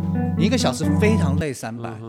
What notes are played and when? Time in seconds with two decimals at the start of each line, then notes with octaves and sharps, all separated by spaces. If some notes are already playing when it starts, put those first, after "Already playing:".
Already playing: F#2 E3
0.15 B3
0.37 A3
0.60 B3
0.83 F#2 D4
0.87 E3
1.06 E4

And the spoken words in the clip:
你一个小时非常累，三百。